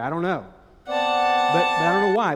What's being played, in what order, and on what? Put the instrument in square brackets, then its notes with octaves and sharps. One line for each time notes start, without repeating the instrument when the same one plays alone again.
[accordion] B3 C4 D5 [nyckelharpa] F#5 A5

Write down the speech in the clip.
I don't know. But, but I don't know why.